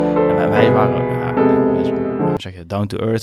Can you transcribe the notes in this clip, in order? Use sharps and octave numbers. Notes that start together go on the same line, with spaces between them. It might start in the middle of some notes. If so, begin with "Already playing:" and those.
Already playing: D2 D3 F3 B4 D5
A4 C5
C2 B2 B3 G#4 B4
F2 C3 G#3 B3 A4
D3 F3 G#3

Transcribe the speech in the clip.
en wij, wij waren ja, best wel, hoe zeg je, down to earth.